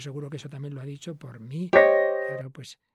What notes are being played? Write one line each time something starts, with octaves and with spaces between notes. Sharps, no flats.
G4 C5 C#5 D#5 A#6